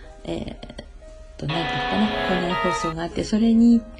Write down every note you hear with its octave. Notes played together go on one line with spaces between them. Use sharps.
C#3 B3
G#4 C#5 E5
A#4 E5 A5 D#6